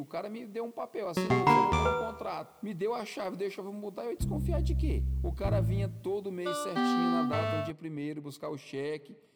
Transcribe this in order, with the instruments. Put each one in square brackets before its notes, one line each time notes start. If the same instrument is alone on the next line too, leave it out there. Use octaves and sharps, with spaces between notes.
[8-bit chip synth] F#3
[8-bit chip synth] B2 [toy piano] G4 F#5
[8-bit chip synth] D3 A#3 [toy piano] F#5 A#5 B5
[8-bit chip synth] D#2 D6
[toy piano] B4
[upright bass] C2
A1 A2
[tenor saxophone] D4
[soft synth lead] B3 [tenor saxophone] G4
[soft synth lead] G#2 [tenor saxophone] A3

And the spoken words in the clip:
O cara me deu um papel, assinou, falou que era um contrato. Me deu a chave, deixou eu mudar. Eu ia desconfiar de quê? O cara vinha todo mês certinho na data, no dia primeiro, buscar o cheque,